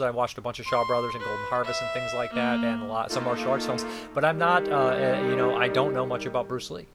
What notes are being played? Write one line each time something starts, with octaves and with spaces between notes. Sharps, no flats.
C6
B4
E5
A#3
A3 A#3 D#4 F4 A4
D#3 G3 D#4 G4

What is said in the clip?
I watched a bunch of Shaw Brothers and Golden Harvest and things like that, and a lot some martial arts films. But I'm not, uh, uh, you know, I don't know much about Bruce Lee.